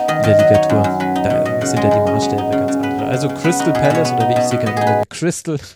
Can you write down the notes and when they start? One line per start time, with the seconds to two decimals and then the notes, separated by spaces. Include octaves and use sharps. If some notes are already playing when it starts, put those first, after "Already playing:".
Already playing: B3 D#4
0.08 D#3 D#5
0.24 D#3 D#5
0.39 F#3 D#5
0.54 D#4 C#5
0.69 F#2
0.84 F#2
1.00 F#3 B4
1.16 D#4
1.30 B2
1.45 B2 D#5
1.61 C#3 F#5
1.76 G#3 D#5
1.91 F#2
2.07 C#4 D#5
2.22 B3
2.38 D#4
2.52 C#3
2.68 C#3
2.83 B3 B4
2.98 D#4
3.14 C#3
3.29 C#3
3.44 B3 B4
3.59 D#4 F#4
3.75 B2 G#4
3.85 B4
3.90 B2 C#5
4.05 B3
4.20 D#4
4.36 B2
4.51 B2
4.66 B3 D#5
4.77 D#4 G#4
4.87 B4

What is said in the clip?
in der Ligatur da sind ja die Maßstäbe ganz andere. Also Crystal Palace oder wie ich sie gerne nenne, Crystal,